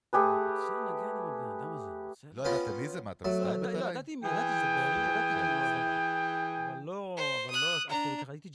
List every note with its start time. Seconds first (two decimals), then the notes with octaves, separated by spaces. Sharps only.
0.13 A3 G4 G#4 B4
2.45 B3 C#4 F4 G5 A#5
3.25 F#3 A3
4.24 E3 G#4 G5
7.16 C5
7.50 D#6 F#6
7.89 D4 A#5